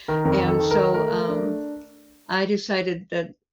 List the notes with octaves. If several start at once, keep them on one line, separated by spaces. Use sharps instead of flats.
D#3 A#4
F2 A#4
D#3
A4
D#3
A#4
D#3
A3 A#4
A3
D4